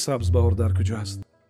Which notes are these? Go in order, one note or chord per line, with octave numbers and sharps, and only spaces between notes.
F2
F#2
G2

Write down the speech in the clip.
сабзбаҳор дар куҷо аст?